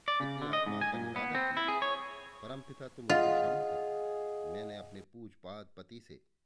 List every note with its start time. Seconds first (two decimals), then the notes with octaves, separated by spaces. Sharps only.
0.08 D5
0.20 C#3
0.42 D3
0.53 D#5
0.66 G#2
0.81 G#5
0.94 A#2
1.16 B3
1.35 C4
1.57 E4
1.68 G#4
1.82 C#5
3.10 F4 G#4 D#5 F5 F#5